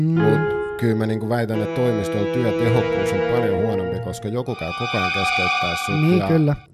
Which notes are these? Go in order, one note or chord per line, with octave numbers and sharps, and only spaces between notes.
F4 G#4
E3 E4
A#2 A#4 F5
F#5 G5 D6 D#6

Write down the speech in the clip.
mutta kyllä mä niin kuin väitän, että toimistolla työtehokkuus on paljon huonompi, koska joku käy koko ajan keskeyttää sut. Niin, ja kyllä.